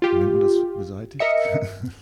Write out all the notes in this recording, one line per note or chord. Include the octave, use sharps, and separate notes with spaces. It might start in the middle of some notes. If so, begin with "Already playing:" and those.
F4 G4
A#4 D#5 E5 C#7